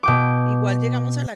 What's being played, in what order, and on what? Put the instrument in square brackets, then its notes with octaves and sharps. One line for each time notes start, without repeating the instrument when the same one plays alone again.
[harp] B2 G5 D6